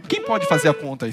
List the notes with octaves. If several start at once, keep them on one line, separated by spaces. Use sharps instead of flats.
A4
C#5
C#5
B4
A4